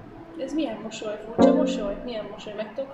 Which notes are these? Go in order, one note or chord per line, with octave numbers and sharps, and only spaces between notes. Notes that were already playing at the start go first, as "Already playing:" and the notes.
F#3 A#3 B3 C#4 C5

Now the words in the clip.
Ez milyen mosoly? Furcsa mosoly? Milyen mosoly? Megtudok